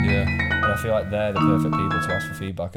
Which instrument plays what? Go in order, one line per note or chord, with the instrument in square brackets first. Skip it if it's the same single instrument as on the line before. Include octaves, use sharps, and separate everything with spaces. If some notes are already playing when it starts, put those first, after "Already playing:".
Already playing: [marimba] E2 C#3 F#3 A#3 [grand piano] A#6 C#7
[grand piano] B6 D#7
B6 D#7
A#6 C#7
F#6 A#6
D#6 F#6
[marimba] D#3 A#3 D#4 [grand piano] C#6 E6
[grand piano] C#6 E6
E6 G#6
G#6 B6